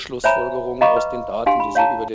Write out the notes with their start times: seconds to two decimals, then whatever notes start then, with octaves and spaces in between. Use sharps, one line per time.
0.24 C5 C#5 E5 G#5 A#5 B5
0.81 D#5 F5 A#5 B5 C#6 D6
0.97 B4
1.46 D4 G4 F5 G#5 C6
1.60 B5
1.75 C#5 F5 A5 A#5